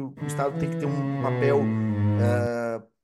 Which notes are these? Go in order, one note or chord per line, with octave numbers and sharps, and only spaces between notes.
D3
E3
C#3
B2
A2
G#2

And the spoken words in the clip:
o, Estado tem que ter um, um papel é,